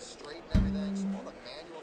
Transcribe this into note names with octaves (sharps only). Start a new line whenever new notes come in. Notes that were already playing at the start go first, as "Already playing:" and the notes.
G3